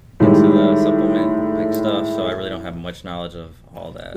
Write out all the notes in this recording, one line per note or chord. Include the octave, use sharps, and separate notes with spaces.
A2 D#3 G3 G#3 E4 G4